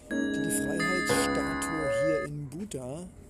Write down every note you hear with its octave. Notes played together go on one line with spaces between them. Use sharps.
G#3 A#3 C#4 D#4 G#6
D#6 A6 C7
C#2 B4
C#5